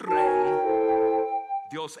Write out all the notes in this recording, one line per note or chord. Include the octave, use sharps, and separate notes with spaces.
D#4 F#4 A#4 C#5 A5
G5
G#5
G5
E4 A4 C5